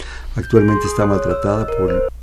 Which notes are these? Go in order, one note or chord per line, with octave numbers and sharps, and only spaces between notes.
G6
G#4
C6
D#6
F#6
C#5
E6
D#5
A#4
C5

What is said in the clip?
Actualmente está maltratada por